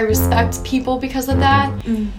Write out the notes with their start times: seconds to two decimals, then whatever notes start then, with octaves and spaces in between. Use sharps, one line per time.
0.10 F2
1.31 F2 G#2
1.51 G#2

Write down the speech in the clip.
respect people because of that Mm.